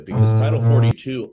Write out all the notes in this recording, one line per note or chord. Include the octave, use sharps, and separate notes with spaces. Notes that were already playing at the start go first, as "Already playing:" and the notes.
A2
A#2